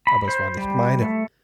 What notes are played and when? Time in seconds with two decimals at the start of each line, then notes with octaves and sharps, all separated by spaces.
0.07 B5
0.28 C5
0.58 G3
1.01 A3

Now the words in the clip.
Aber es war nicht meine.